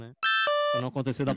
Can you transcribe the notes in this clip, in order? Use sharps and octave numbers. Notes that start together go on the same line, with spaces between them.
E6 G6 A6
D5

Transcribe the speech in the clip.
né? Pra não acontecer da uhum.